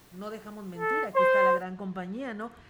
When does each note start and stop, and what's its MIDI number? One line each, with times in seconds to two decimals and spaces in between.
0.78 1.03 69
1.15 1.55 72
1.15 1.53 84